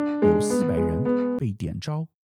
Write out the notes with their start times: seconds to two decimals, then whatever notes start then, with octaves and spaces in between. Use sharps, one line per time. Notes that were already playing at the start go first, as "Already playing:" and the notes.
Already playing: D4
0.22 G#3
0.50 B3
0.77 G#3
1.05 B3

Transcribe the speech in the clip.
有四百人被点招